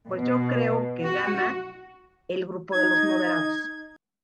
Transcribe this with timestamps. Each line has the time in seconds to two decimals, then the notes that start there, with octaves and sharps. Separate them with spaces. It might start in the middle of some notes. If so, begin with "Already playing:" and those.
0.10 B2
1.02 F#4
2.72 D#4 G#6